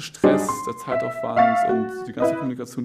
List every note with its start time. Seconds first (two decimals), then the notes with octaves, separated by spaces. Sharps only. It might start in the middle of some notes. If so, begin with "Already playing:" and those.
0.24 F#3 G3 D4 D#4 G#4 C5
0.49 C6
0.92 E5
1.36 E5 F5 C#6 A6
1.69 F#4
2.20 E4 B4 D#5